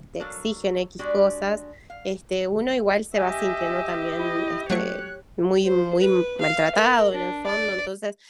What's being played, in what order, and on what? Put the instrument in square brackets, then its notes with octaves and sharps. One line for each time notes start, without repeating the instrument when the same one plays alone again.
[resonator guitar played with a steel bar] F#3 D4 A4 A#4 F5
G#3 D4 F#4 G4
F5
[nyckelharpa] G4 [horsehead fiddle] D#5 E5 [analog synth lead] G#5
[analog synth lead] E4 [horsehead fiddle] D#5
[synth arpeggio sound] F#3 A3 C#6 [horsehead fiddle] C#5 [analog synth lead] F#6
[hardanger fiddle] C5
B4
F5
A#4
D4
D5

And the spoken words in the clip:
te exigen X cosas, este, uno igual se va sintiendo también este, muy, muy maltratado en el fondo, entonces